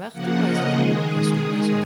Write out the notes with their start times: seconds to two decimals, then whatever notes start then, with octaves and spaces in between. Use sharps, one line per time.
0.13 C#3 F3 A#3 F#5
0.44 D#5
0.74 D#3 G#3 G#4